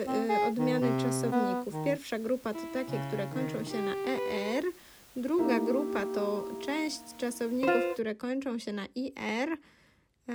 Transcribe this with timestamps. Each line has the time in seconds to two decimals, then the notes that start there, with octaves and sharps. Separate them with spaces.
0.08 C4
0.29 G#4
0.59 D#3
0.82 C3
1.32 B3
1.72 D#3
2.54 E4
2.89 C#3
3.32 D#3
3.70 G4
4.15 B4
5.38 A#3 D#4 E4 G4
7.63 F4 B4 C5